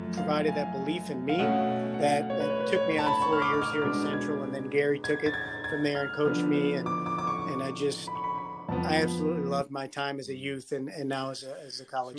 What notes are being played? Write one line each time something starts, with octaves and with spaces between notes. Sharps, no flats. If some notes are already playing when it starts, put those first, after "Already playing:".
Already playing: F#2 F3 A3
F5
G#5
F5
B2 A3 C#4 F#5
F#5
F5
C#5
B4
C#5
B4
C#5
C#5
A5
B5
C#6
F6
D6
D6
F6
B2 G#3 B3 D4 D6
G#6
G#6
A6
G#6
G#6
F6
D3 F3 B3 D4 F6
D6
D6
D6
C#6
B5
C#6
B5
B5
F2 F3 B3 A5